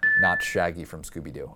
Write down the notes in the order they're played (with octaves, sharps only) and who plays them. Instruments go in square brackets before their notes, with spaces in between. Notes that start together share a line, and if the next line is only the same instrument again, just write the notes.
[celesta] A6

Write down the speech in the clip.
not Shaggy from Scooby Doo.